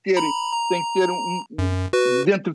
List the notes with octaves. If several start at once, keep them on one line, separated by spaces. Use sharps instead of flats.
A#5 B5
A#5
F#2
F#4 B4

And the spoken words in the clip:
ter, tem que ter um, um, dentro